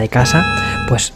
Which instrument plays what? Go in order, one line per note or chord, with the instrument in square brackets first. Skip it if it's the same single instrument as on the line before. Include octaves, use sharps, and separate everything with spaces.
[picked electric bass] C#2 G2 A#3 [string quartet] G#5 E6